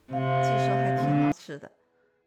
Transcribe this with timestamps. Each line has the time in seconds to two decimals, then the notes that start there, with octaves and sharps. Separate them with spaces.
0.13 C3 F5
1.01 D3